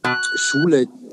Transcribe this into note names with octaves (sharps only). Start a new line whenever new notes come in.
B2 F#6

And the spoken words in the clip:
Schule